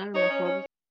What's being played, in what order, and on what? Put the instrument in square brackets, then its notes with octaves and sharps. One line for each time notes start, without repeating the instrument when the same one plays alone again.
[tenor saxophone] D#4 [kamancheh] C#5
[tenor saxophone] C#4
C#4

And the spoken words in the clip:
A lo mejor